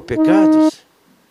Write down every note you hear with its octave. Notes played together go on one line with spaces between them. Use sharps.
D#4